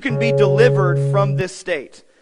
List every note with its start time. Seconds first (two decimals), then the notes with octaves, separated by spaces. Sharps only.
0.09 C#3